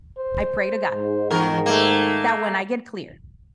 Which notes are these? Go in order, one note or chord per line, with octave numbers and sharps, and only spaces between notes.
C5
G#2
E2 D#3 A#4
A3 A#3